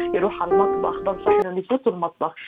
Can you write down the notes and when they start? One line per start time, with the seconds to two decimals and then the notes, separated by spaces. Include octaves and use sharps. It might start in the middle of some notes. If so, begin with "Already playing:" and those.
Already playing: F4
0.51 G4
1.27 G#4